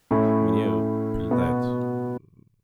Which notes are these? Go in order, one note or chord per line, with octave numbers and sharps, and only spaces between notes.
A2 A3 C#4 E4
B2 B3 F#4